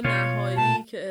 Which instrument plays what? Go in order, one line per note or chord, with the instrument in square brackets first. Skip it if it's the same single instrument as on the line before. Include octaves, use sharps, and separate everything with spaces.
[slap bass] B2 [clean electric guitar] F4 C#5 F5
[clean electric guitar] A#2 [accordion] A5